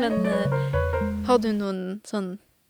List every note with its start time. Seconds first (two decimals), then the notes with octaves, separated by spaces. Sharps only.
0.10 C#5 D#5
0.17 F#3
0.24 D5
0.31 B4 C#5
0.45 C#3
0.52 A#4 C5
0.73 E2 B4 C#5
0.93 A#4 C5
1.01 G#3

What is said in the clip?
Men uh, har du noen sånn